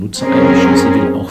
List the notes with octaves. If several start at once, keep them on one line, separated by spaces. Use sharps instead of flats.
F#2 C4 C#4 G#4 A#4